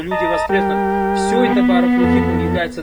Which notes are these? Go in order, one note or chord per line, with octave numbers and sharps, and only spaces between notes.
D#5 A5 A#5
G3 G4 A#4
B3
F2 A4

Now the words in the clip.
люди воскреснут. Все это бараклуфикум является